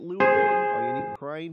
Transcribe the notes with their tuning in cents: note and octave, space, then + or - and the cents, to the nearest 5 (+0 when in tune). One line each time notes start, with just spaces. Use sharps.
G#4 -10 C5 +5